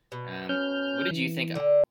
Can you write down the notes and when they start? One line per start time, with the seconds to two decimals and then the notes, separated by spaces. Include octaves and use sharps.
0.12 B2
0.49 C#4 F6 G6
1.11 E3
1.55 D3